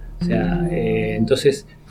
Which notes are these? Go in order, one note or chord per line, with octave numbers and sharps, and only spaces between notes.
F3
C4
F3
E3